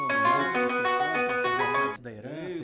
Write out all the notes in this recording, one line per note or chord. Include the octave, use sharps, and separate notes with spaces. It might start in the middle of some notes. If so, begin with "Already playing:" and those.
Already playing: C#6
C#4
F4
F#4
B3
B3
F#4
F#4
B3
B3
F#4
G#4 B5
C#4